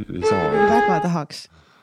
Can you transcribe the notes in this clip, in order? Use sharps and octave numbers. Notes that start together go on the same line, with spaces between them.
A4
G#4